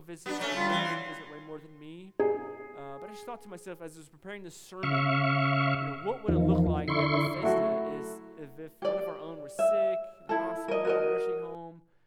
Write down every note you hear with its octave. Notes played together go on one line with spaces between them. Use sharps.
B3 D4
F#3 A3 C#4
G3 F4
E3
C6
G#4
C#3 E5 F5 C#6
E2 D#3 F3
D3 E4 C6 C#6
F#3 A3 E4 F#4
G4 D5
E5
E4 A4
A#4 D#5
F#4 A#4 D#5